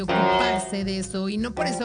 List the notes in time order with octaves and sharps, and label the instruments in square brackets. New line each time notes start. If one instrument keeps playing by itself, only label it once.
[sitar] F#2 [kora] F3 G3
[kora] F3 G3